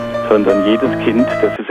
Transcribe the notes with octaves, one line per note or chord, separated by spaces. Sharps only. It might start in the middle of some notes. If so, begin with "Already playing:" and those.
Already playing: A#2 D5
D5
D#5
A2 E3
D#5
E5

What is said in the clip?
sondern jedes Kind, das ist